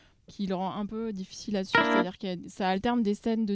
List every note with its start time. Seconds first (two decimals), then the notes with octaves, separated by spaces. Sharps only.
1.75 A#4
1.78 E4
1.81 D4
1.83 A#3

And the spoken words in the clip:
qui le rend un peu difficile à suivre, c'est-à-dire que ça alterne des scènes de